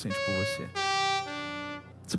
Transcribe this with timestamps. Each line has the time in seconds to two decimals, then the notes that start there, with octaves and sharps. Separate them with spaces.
0.11 C#5
0.76 G4
1.27 D4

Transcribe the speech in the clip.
sente por você. Você